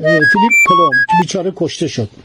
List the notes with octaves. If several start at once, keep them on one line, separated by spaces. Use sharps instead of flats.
D#5
G#6
A#5
D7
C#6
G#6
A5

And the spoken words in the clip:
فیلیپ کلوم که بیچاره کشته شد.